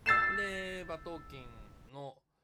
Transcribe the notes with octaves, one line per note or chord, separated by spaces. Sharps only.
E6 A6 C7 E7